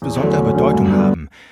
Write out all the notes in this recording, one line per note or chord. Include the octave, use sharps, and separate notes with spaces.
E2
D3 F#3 A3 C#4
E2
D3 F#3 A3 C#4
G2
D3 F#3 B3 D4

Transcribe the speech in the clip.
besondere Bedeutung haben.